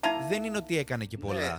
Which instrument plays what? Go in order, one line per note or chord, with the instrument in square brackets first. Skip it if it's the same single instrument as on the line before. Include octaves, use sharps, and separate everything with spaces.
[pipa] A#3 E4 A#5 [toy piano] D#4 A5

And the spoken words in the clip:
Δεν είναι ότι έκανε και πολλά.